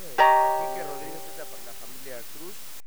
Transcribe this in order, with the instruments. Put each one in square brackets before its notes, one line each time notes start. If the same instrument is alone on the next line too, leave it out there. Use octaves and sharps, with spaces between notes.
[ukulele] G4 C#5 D#5 A#5